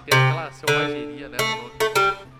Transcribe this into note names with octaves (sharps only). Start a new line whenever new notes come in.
C3
D3
A3
A3
G3